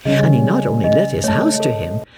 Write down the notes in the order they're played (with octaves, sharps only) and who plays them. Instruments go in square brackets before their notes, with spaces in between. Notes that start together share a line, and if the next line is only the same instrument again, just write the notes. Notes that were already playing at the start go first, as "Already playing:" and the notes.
[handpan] C#3 G3 C#4 [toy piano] D#5
[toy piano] D#5
[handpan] G#3 A3 [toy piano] C#5 A5
[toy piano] A4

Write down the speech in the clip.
and he not only let his house to him,